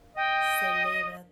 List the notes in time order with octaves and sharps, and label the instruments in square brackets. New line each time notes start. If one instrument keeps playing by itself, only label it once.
[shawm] D#5 [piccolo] G5